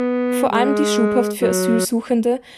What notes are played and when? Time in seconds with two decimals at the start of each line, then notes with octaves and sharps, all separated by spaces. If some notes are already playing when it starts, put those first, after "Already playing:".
Already playing: B3
0.51 G#3
1.42 F#3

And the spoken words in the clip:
Vor allem die Schubhaft für Asylsuchende